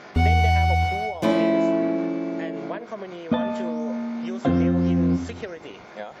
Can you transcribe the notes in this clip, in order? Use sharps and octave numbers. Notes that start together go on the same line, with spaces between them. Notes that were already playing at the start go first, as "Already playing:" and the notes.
E2 F#5
F3 A3 C#4 E4
A#3 D#5 A5
F2 G3 C4 F4 C5 F5